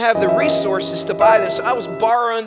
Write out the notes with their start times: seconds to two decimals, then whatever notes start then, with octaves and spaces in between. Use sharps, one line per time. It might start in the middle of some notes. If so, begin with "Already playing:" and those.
0.15 F#2 E3 D#5
0.29 E5
0.42 D#5
1.21 E5